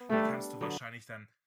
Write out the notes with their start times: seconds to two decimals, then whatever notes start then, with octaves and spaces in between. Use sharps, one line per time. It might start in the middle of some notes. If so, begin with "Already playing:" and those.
Already playing: B3
0.10 G3 A3 D4 A4
0.61 D3 F#3 B3